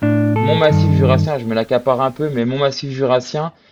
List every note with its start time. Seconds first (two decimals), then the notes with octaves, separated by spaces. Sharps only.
0.02 A2 D4
0.36 A4
0.70 G2 D#3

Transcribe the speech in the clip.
mon massif jurassien. Je me l'accapare un peu, mais mon massif jurassien